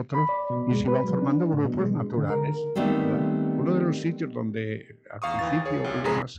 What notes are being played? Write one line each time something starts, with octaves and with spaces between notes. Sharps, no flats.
B5
D5
B2
G#3
B4
F#3
D4
A2
B2
G#3
D3
A#4
D#3 G3 A3 B3 C4
E2 F5 C#6 D#6
D#2 E3 A6
G#4 C#5
C2 A#2
G#1 F2 G#3 G#4 A#5 B6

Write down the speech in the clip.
otros y se iban formando grupos naturales, ¿verdad? Uno de los sitios donde al principio hubo más